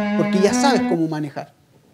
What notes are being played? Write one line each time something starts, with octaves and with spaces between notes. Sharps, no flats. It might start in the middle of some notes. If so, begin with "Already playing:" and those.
Already playing: G#3
B3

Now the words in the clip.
porque ya sabes cómo manejar.